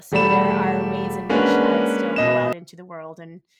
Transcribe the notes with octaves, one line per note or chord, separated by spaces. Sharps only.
E1 G3 A3 D5 B5 E7
G#3 A#3 C#4 D4 F#4 B4
B2 D#5 E7